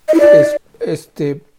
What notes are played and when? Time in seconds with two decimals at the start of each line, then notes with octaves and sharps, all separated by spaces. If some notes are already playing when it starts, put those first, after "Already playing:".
0.08 D#5
0.14 E4
0.20 D5